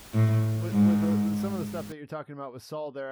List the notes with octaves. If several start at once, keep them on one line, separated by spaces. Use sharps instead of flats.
A2
G#2